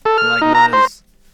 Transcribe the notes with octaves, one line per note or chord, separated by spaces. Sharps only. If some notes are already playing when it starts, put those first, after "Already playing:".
A4
F6
D#4
A#5
C5